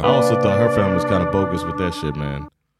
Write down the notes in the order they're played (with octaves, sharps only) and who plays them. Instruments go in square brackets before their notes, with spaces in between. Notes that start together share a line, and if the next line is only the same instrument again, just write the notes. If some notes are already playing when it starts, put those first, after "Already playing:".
[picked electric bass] C3 A#3 [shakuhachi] D4 [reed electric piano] B4 [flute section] D5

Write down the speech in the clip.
I also thought her family was kind of bogus with that shit, man.